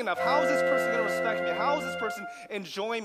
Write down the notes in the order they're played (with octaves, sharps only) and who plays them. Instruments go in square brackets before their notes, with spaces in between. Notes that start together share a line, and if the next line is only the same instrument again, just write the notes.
[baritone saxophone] F2 [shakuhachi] C5 [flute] E5 [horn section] F5